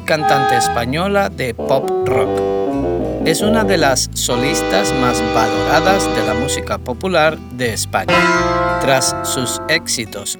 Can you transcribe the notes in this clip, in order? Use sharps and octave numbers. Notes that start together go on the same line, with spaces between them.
G#4 G5
D2
F#3
C3
G2
C#3
F2
G#1
A1
D#2
G2
C#2
D#3 G4 B4
F3 E4